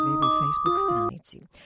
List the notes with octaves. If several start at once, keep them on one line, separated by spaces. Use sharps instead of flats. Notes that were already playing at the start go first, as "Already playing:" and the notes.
Already playing: D#4 D#6
D6
F4 D#6
G4
F4